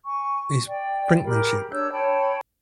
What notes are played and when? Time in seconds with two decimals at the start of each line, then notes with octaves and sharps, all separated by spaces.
0.06 G#5 C#6
0.67 D5 G5
1.24 G4 G#4 A#4 B5
1.71 D4 C#5 E6 G6
1.92 C#5 G5 A5 B5